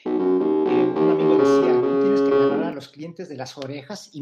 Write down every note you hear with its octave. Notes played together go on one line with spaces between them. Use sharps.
B1
F#2
D#2
B1
D#2
D#2
C#3
B2
C#3
C#3
F1